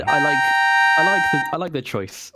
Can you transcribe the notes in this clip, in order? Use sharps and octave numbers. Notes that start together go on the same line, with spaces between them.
G5 A#5